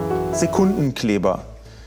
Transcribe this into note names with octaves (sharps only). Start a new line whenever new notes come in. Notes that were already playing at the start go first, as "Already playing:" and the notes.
Already playing: F#2 C#3 E3
F#4
E4
F#4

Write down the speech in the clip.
Sekundenkleber?